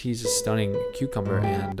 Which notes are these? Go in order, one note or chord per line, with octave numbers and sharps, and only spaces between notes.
B4
B4
G#2
G4
C#3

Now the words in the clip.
he's a stunning cucumber and